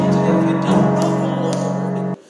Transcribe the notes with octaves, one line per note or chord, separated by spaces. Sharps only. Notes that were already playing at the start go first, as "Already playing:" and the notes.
Already playing: F#1 F#2 C#3 E3 G#3
F#1
F#2 C#3 E3 G#3